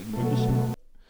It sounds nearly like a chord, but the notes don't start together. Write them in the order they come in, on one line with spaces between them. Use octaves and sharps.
A3 B2 F#3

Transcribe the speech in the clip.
in München